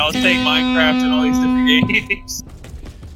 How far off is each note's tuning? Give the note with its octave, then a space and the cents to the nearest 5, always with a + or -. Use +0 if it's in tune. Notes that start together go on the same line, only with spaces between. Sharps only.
B3 +45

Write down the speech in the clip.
I was saying. Minecraft and all these different games.